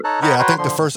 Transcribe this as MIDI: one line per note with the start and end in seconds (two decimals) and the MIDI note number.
0.04 0.20 63
0.04 0.20 69
0.04 0.20 73
0.04 0.20 81
0.04 0.20 82
0.04 0.20 90
0.22 0.35 70
0.22 0.35 73
0.22 0.35 75
0.22 0.35 78
0.22 0.35 79
0.22 0.35 83
0.39 0.54 66
0.39 0.54 71
0.39 0.54 73
0.39 0.54 79
0.39 0.54 82
0.39 0.54 84
0.58 0.76 50
0.58 0.76 53
0.58 0.76 84
0.76 0.85 45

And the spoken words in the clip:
it. Yeah, I think the first